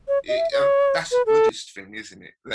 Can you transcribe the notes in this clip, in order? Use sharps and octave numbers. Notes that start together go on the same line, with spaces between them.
C#5
D#5
E5
C#5
B4
A4